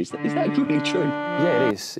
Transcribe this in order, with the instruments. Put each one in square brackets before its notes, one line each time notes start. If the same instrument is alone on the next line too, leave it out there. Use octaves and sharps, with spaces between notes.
[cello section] D3
[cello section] D3 [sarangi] D4
[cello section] F3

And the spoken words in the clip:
Is that, is that really true? Yeah, it is.